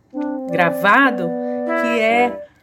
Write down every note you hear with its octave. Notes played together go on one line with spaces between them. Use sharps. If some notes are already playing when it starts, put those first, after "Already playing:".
C4 D4
D5
B3 D5
E4
G2 E4